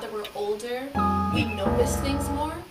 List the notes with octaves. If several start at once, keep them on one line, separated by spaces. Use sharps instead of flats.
F2 G3 G#5 D#6
F1 C2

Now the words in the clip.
that we're older, we mm. notice things more.